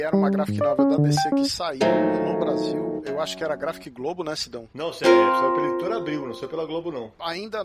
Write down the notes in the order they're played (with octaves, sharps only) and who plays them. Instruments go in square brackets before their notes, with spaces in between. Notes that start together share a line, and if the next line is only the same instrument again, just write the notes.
[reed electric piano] G3
G#2
D5
C#4
D3
G5
C#4
[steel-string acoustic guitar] D#2 A#2 F3 F#3 A3 D#4
F#2
[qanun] C4 F4 A#4